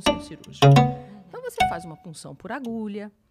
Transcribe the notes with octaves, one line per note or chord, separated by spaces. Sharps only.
D4
C#3
B3
F#5